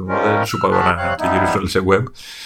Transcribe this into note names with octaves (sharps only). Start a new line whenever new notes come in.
F3 G3 G#3 C#4 F4 A#4
E6 F6
F#4 G#4 A5 B5 F6 F#6
C3 C4 C#5 F5 F#6
F3 G3 B3 D#4 E4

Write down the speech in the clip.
Δεν σου είπα εγώ να το γυρίσω όλοι σε web.